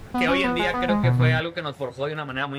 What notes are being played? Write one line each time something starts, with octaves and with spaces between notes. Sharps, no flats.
B3
C#4
B3
G#3
B3
G#3
B2
B2